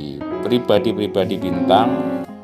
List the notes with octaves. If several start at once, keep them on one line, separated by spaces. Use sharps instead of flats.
D#4
F#3 E4
F#3
A2
C#4
C4
F#3
D4
C#4